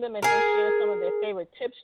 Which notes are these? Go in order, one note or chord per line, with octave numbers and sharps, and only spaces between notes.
G#4 A#4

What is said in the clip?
them as they share some of their favorite tips,